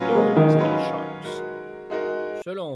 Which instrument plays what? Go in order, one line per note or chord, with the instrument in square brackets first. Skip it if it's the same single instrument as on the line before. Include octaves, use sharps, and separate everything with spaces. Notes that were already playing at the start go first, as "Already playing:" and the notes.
Already playing: [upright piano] F#3 C#4 F4 B4
[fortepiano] A#3
G#3
D#3
[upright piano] F#3 C#4 F4 B4
G#3 D#4 F#4 A#4
G#3 D#4 F#4 A#4